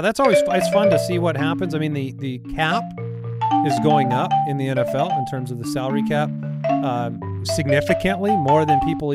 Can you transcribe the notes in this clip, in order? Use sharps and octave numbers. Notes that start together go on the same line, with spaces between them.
C#5
C#4 D5
F5
F3 E5
D5
A#2 D5
E5
A#2
C#4
F3
A#2
A#2
C#4
F3 F5
A#2
A#2
A5
D4 G5
F5
A3
G5
D3
A5
D3 G5
D4
D5
A3 E5
F5
D3 G5
D3
D4
A3
D3
D3
E5
C#4 F5
F3
G2
G2 E5
D5
C#4
E5
F3
F5
G2 G5
A5
G2
G5
C#4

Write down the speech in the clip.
that's always it's fun to see what happens. I mean, the the cap is going up in the NFL in terms of the salary cap um, significantly more than people